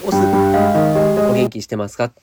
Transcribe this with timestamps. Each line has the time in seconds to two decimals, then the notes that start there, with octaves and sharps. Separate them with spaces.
0.12 G2 G5
0.33 G2 G5
0.54 G#3 F5
0.74 D#3 D#5
0.95 G#3 G4
1.16 G#3 G4